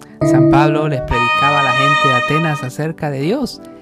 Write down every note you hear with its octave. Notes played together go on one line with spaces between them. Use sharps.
D3 E4 D#5
D#5 A#5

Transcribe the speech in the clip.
San Pablo les predicaba a la gente de Atenas acerca de Dios.